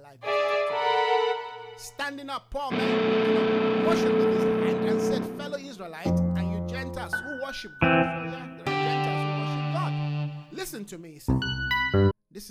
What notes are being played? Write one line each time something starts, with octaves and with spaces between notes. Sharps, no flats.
G#4 D5 E5
A4 A#4 F#5 B5
F#2 B2 A3 A4
F2
F#6
E3 C4
D3 G4
C2
F#6
B5
G2